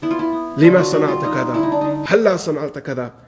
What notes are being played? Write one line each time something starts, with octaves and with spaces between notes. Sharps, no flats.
B3 E4
F4
E4
B3
D3 F4
F#4
G3 F#4
F4
G3 D#4
D3 E4
D#4
D4
D3 D#4